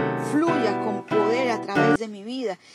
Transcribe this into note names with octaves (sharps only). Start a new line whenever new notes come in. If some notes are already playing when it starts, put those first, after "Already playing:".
Already playing: C3 D#3 F#3 A3 C#4
B2 G3 B3 E4
B2 G3 B3 E4
D3 F#3 A#3 D4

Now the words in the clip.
fluya con poder a través de mi vida.